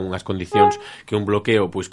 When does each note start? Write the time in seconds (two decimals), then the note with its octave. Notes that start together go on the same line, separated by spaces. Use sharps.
0.53 G#4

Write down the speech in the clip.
unhas condicións que un bloqueo pois